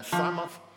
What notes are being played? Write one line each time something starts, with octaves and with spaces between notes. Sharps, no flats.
F3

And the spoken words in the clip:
summer